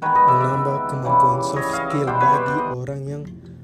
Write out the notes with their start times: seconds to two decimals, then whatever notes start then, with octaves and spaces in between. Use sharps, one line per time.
0.02 D#3 G#3 B3 B4 C#5
0.15 C#5 D#5
0.28 D5 E5
0.41 D5 E5
1.05 C#3 E3 G3
1.56 C#5 D#5
1.73 D#5 F5
1.90 D5 E5
2.07 B2 G3 B3 C5 D5
2.20 B4 C#5
2.33 C5 D5
2.46 C5 D5
2.59 D#5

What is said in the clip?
menambah kemampuan soft skill bagi orang yang